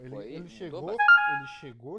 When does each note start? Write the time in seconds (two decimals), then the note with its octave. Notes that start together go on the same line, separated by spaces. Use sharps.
0.99 G#5
1.08 F6
1.17 G#5